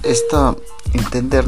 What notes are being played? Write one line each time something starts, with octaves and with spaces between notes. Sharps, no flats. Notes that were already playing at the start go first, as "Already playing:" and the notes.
A#4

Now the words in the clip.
esta entender,